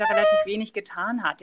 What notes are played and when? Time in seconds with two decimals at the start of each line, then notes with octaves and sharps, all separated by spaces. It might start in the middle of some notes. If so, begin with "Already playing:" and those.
0.04 A5
0.13 E5
0.21 D#5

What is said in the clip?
relativ wenig getan hat.